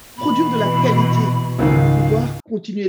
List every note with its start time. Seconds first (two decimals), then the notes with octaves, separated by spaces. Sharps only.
0.18 B2 E3 B5
1.58 C#2 G#2 D#3 F5